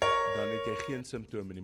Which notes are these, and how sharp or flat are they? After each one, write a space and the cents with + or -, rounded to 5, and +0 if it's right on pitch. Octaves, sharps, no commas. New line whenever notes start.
A#4 +0 C#5 +0